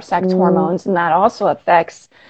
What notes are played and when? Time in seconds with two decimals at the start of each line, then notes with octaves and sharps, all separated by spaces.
0.21 F#3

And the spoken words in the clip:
sex hormones, and that also affects